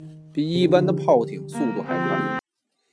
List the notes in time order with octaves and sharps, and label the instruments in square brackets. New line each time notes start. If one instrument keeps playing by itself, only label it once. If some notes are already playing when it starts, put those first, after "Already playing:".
Already playing: [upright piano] D#3
C3
D3
D#3
F3
G3
[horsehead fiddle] A#3
[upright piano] F3 [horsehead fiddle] C4
[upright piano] G3
A3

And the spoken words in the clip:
比一般的炮艇速度还快。